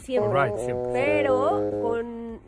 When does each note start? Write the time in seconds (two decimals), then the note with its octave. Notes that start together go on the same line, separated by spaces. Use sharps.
0.17 G#3
0.32 F#3
0.46 G#3
0.56 A2
0.61 B2
1.06 G#2
1.28 G#2
1.50 G#2
1.72 G#2